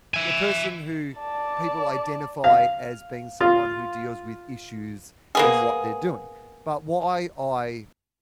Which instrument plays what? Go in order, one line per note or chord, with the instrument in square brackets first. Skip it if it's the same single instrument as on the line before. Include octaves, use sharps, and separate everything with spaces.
[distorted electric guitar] E5 G#5
[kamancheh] D5 A5
[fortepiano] F5
F4
[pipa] A#3 B3 G#4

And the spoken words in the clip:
a person who people identify as being someone who deals with issues Yes. in what they're doing. But why I